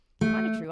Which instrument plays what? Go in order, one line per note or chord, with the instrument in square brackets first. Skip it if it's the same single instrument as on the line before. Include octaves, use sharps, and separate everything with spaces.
[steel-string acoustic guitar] A3